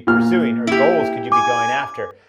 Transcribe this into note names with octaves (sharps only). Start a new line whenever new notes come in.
A#2 F6
E4 G4
G#5 D6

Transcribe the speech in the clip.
pursuing or goals could you be going after